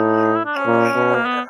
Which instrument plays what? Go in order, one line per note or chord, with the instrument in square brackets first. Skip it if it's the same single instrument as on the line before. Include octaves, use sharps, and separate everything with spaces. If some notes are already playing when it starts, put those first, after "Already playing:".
Already playing: [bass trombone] A2 [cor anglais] D#4
[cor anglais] E4
D4
C#4
[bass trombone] A#2
B2
[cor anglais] A#3
B3